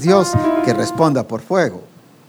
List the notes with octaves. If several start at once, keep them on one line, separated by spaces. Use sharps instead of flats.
F4
F4
D#4
E4
F4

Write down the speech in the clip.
Dios, que responda por fuego.